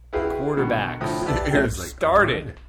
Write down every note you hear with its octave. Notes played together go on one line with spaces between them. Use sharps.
E4 F#4 G#4 B4 F5 G5
B2 D3 D#3
D2 A2 F3 G5 B5 D#6
G4 B4 D5 E5 A5
C3 F#3 G#3 G4